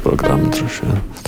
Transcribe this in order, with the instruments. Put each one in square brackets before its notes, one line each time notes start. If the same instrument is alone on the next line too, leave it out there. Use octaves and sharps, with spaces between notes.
[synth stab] D#4